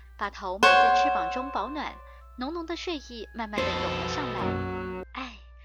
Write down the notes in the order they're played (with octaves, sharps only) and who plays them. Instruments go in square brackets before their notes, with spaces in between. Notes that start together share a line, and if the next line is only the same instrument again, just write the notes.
[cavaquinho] C5 C#5 F#5
[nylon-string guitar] F2 [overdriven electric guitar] B2 A4 [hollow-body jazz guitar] C5
[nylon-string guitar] F#2 A#3 [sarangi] F#3